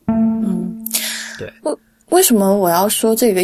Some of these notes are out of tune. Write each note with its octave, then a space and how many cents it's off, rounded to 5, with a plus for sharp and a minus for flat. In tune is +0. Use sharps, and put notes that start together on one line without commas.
A3 +25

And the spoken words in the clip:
嗯，对。为为什么我要说这个？